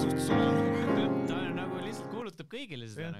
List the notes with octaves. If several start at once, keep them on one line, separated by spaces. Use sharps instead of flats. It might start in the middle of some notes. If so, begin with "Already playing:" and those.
Already playing: F2 C3 D#3
G#2 D#3 A#3 C#4
C3 F3 G#3 C#4